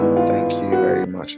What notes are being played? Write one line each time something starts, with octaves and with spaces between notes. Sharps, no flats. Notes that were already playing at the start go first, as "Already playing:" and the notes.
Already playing: G2 D#3 G#3 B3 E4
F4
F#4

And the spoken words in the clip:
Thank you very much.